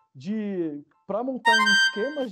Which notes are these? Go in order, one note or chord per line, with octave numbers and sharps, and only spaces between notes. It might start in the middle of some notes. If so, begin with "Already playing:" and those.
A#5
G6
C6
G6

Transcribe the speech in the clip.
de para montar em esquemas